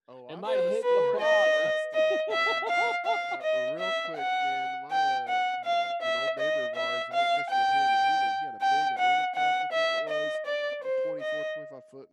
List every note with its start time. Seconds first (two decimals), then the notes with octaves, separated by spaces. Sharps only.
0.46 C5
0.83 B4
1.20 D#5
1.94 D#5
2.32 E5
2.69 F5
3.06 F5
3.42 D#5
3.80 E5
4.16 F#5
4.91 G5
5.28 F#5
5.65 F5
6.02 E5
6.39 D#5
6.76 E5
7.13 F5
7.50 G5
8.61 G5
8.98 F#5
9.35 F#5
9.72 E5
10.09 D#5
10.46 D5
10.84 C5
11.21 D#5